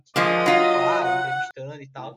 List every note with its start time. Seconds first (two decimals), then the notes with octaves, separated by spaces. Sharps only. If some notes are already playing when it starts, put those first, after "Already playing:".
0.16 F3 G#3 A#3 D#5
0.46 F#3 F4
1.05 F#5